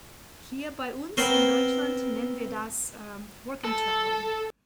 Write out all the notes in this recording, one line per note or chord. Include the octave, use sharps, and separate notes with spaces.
B3 C4 A#4 C5
A4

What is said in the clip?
Hier bei uns in Deutschland nennen wir das äh, Work and Travel.